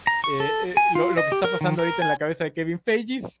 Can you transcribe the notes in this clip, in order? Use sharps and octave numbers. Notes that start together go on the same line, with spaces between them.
A#5
C#6
A4
G#5
F4
D#5
G4
A#4
D#3
A#4
G#5